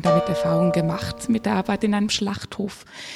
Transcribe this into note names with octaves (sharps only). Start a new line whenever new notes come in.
A#3 D5 F#5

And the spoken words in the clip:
damit Erfahrungen gemacht mit der Arbeit in einem Schlachthof.